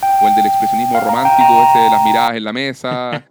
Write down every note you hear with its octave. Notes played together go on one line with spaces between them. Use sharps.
G5
F5
A#5
G5
A#5